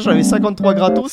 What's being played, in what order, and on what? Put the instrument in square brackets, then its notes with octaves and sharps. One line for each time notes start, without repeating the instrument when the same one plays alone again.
[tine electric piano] G3 A3 B3 C#4
G3 D5
A3 D#4 G4 C5 C#5 F5